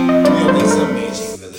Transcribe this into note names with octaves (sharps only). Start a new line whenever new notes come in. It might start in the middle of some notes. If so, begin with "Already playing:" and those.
Already playing: F3 C4
D#5
G2 D5
C5
A3
A#4